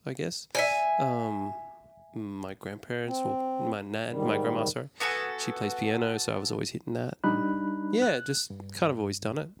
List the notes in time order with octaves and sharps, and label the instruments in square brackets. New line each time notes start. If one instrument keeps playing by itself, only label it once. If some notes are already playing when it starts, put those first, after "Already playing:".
[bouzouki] E5 F#5 G#5
[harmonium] C4
G#2 D#3 G3
[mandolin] B3 F#4 A4 G#5
[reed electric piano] G3 D4 D#4 B5 F#6
F#6
G2